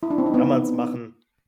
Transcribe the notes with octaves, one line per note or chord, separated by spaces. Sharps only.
E4
D4
C4
D#4
B3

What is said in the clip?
kann man es machen.